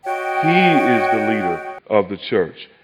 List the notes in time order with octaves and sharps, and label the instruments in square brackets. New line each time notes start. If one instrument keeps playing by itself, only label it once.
[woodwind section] F#4 C#5 D#5 G5